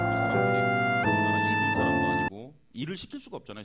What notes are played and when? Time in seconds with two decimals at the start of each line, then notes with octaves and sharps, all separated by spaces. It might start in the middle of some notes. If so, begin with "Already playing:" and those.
Already playing: A1 A2 F3 F5
0.33 B2 G3 B3
1.04 G#2 E3 A3 A5
1.75 F2 D3 F3 A3 C#4 A5